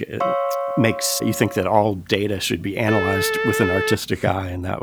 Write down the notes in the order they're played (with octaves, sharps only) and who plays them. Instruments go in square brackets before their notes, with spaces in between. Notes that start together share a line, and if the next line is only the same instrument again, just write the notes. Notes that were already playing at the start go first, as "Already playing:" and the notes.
[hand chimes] C#5 F5 C6 C#6 E6
[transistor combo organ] A4